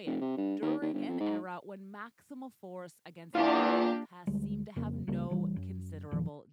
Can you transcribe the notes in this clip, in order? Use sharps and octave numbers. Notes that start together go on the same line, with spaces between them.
F1
C3
G2
D#2
D#2
G1
F2
G#2
E2 A#3 D4 E4 F4 G4
D2 G3 G#3
F2 C#3 A#3 C4
C#2 C#3 G3 A#3
A#1 E3 G3
F#2
E2 A#2 D#3 F3